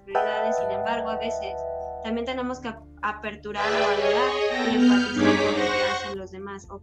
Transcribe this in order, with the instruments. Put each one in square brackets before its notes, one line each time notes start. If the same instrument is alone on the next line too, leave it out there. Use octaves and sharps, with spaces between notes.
[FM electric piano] B4 D#5 E5 F#5 G5 A5
[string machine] G#4 B4 D5 E5 G5
G#4 C#5 D#5
B3 A4 G5 A#6
B3 F6 G6
G2 D#4 G#4 C#5 D6 B6
C5 F#5 C#6 A#6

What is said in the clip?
prioridades, sin embargo, a veces también tenemos que aperturar a valorar y empatizar con lo que hacen los demás o